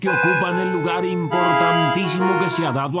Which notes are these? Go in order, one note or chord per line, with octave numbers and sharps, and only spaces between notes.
B4 C5 G#5
A4
E4 G#4 F5 B5
F#4
F4 F#4 A#4
E4